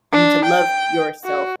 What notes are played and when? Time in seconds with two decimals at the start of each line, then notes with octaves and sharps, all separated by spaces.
0.12 D4
0.44 G5
1.24 F#4